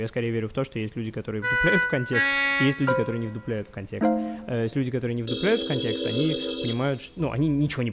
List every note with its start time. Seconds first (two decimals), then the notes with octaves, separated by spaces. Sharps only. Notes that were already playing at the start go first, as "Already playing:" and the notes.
1.43 B4
2.14 C#4
2.87 C5 B5 F6
4.01 A3 D#4 C5 F5
5.28 C4 E4 G#4 A#4 B4 C#5
7.19 B1